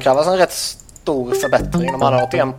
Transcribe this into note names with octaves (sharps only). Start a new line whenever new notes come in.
G4
A6
G1
F3
A#5
B2
G5
C3